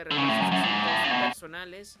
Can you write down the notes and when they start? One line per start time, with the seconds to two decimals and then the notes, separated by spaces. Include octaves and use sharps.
0.11 D3
0.17 C#3
0.28 A2
0.41 F#2
0.52 F#2
0.63 G#2
0.87 A2
1.04 C#3
1.11 B2